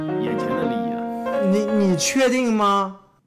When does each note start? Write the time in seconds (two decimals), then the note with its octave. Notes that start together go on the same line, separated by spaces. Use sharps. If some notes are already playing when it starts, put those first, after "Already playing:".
Already playing: D#3 D#4
0.08 F#3 F#4
0.26 A#3 A#4
0.38 C4 C5
0.50 C4 C5
0.62 A#3 A#4
1.26 C5
1.32 C#4 C#5
1.68 C#4 C#5